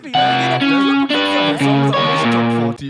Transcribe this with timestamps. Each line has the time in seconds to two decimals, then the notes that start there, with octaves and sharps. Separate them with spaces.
0.15 C3 F#5
0.62 C#4
1.10 D4 B4
1.61 C#3
1.94 D#2 C#5
2.25 A#2